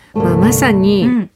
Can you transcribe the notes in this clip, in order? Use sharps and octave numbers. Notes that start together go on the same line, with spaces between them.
G1 C2 D3 A3 A#3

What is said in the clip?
まあ、まさに、うん。